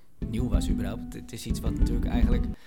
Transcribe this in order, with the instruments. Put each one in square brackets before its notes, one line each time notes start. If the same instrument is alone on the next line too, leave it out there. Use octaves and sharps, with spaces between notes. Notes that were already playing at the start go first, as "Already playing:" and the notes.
[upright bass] A3
B3
C4
B3
A3
D4
D4
C4
B3
B3
A3
B3